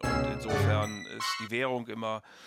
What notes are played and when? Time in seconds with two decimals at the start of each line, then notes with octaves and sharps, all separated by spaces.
0.03 C#2 B2 C#4 E6 C7 E7
0.48 G2 C#3 D5 F#5
0.82 B6
1.20 C6 C#6 E6 F#6 A#6 C#7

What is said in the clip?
Und insofern ist die Währung immer